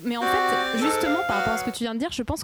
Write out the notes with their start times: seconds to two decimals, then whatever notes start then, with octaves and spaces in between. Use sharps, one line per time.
0.21 C4 F#4 G4 D5
0.81 G#2 A4
1.06 F5
1.29 F#3 B3 F#4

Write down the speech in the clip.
Mais en fait, justement, par rapport à ce que tu viens de dire, je pense